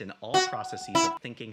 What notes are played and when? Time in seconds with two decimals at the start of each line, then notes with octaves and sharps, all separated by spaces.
0.34 F#4
0.95 E4